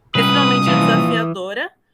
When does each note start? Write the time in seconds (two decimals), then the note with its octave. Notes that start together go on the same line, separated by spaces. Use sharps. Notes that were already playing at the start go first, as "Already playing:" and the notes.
0.15 C3 G3 C#4 B4 D#6
0.67 A#2 E3 F3